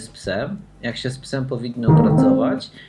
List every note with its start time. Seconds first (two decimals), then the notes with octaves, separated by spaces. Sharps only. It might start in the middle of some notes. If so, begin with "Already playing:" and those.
1.88 D#3
1.95 A#3
2.03 A3
2.10 D#3
2.18 C4